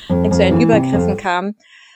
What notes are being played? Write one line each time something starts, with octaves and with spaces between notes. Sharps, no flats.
F2
F2
E3
C3
F2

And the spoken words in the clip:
sexuellen Übergriffen kam